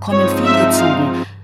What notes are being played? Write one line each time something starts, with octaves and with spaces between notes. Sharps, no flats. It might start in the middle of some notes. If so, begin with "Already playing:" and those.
F3 G#3 C4 D#4 C#5
E5
F5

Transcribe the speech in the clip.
kommen viel gezogen.